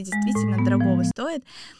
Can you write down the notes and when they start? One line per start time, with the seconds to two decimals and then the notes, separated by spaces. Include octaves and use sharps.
0.12 G#3
0.35 A2
0.58 B3
0.80 F3